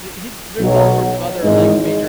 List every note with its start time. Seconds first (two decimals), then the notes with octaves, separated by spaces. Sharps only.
0.59 B1 B2 F#3
1.41 G#1 G#2 E3 G#3 D#4